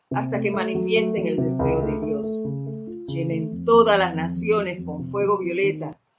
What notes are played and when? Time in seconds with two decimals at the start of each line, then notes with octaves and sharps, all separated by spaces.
0.11 C3
0.33 A3
0.54 A3
0.75 F#3
0.96 A3
1.18 F#3
1.38 C3
1.59 C#2
1.81 A3
2.02 A3
2.23 A3
2.45 C#3
2.66 A3
2.87 F4
3.08 C#3
3.29 A3
3.51 F2
3.72 F2
3.93 F2
4.14 F2
4.35 F2
4.57 F#3
4.78 F2
4.99 C3
5.20 F#3
5.42 C4
5.63 D#3